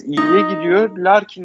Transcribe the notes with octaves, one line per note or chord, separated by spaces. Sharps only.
D#4